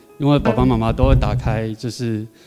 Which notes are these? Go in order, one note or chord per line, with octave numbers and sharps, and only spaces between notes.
G#3
A3
G3
F3
E3
A#2
B2
C3
B2
C3